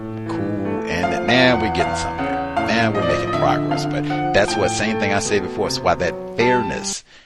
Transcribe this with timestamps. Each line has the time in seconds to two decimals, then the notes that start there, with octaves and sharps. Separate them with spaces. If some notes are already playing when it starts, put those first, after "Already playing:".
Already playing: A2
0.26 E3
0.65 A3
1.03 F3 F5
1.28 F5
1.42 E2
1.54 F#5
1.80 E2 F5
2.18 C#3 F#5
2.57 A2 F5
2.95 F3 D#5
3.02 D5
3.10 D#5
3.27 D#5
3.33 D3 E5
3.71 D3 F5
4.10 F3 F#5
4.48 A2 G5
4.87 A3
5.25 B2
5.63 C3
6.01 F#3
6.40 G3 A5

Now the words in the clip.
cool. And that now we're getting somewhere. Now we're making progress. But that's what same thing I said before. It's why that fairness